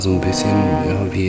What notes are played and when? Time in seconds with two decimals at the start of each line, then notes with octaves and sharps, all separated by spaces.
0.10 C3 D#3 B3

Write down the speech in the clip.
so ein bisschen ja, wie